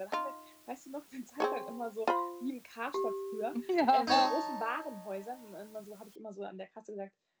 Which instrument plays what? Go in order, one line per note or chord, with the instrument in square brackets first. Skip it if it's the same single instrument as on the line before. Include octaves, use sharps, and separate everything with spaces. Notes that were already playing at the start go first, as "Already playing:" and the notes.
[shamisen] D#4 F4
C4 G#4 C#5
F4 C5 B5
[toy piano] G4
[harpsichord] D#4 C#5 A5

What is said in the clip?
Dann haben wir, weißt du noch, eine Zeit lang immer so, wie im Karstadt früher, ja. in so großen Warenhäusern, immer so, habe ich immer so an der Kasse gesagt,